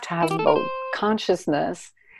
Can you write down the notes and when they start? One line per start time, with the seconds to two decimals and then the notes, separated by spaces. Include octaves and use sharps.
0.22 E4
0.31 G4
0.39 A4
0.47 A#4
0.56 C5